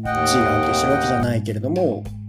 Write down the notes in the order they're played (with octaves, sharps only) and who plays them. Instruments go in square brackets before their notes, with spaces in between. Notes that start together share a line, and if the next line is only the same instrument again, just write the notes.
[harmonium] D#2 D#5 F#5 G5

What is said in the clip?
地位が安定してるわけじゃないけれども